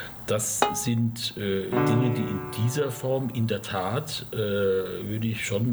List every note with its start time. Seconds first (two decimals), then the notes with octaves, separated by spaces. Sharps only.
0.62 G#4
1.72 B2 D3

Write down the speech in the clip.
Das sind äh, Dinge, die in dieser Form in der Tat, äh, würde ich schon